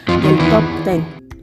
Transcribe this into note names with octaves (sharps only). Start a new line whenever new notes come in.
F2 F3
D#3
E2 E3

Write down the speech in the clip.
del top 10,